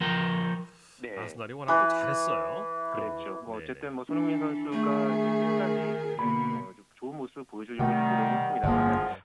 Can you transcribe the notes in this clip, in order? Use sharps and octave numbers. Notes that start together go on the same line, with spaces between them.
F3 A#4 G5
E3 B4
E3 D4 A4
D#3 A3 G#4
A#4
B2 D3 A#3 B5
C3 D#3 G3 A3 F#5
G1 C2 F2 F3 G#3 A#3